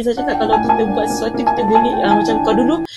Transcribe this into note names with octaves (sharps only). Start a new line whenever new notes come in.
D4 F#5
G5
A2
G5
G#5
A#3
G#5
D4
A#3
A#3
G#5
A3 A5
A5
G#5
A3
G5
E3
G#5
D4
E3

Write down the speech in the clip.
Izzah cakap kalau kita buat sesuatu kita boleh uh, macam kau dulu